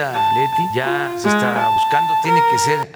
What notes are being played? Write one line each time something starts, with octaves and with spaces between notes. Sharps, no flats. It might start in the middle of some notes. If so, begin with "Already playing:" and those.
A5
F4
G#3
A5
A#4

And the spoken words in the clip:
a Leti, ya se está buscando, tiene que ser